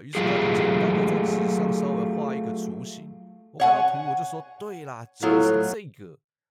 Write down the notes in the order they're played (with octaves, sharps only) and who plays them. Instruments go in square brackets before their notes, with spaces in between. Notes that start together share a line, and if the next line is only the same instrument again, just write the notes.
[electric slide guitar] F#3 A3 F4 G4 G#4
[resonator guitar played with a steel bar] C#5 F#5 G#5
[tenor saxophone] A2 [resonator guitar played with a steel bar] F#3 B3 F4